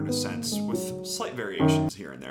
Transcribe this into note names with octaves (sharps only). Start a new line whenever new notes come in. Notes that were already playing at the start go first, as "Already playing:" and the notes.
Already playing: G#2 D#3
B3
A#3
G#3
F#3
F#2 D#3